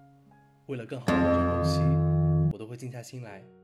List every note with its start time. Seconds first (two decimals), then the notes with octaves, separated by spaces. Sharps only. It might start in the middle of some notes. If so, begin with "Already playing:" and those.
1.08 F2
1.62 D#3